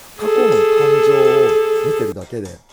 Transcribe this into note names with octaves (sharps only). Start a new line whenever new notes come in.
G#4 A4